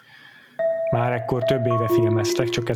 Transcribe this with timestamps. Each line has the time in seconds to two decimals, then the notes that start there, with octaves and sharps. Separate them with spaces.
0.59 E5
0.95 F5
1.42 E5
1.71 C#6
1.90 F4
2.30 F#4